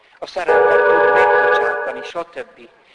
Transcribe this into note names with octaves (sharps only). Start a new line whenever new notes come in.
G#4 A#4 B4 D5 F#5 G#5